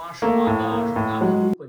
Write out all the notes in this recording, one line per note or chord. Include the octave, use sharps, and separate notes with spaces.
A3 A#3
A2
A#3
A2
F#3 G#3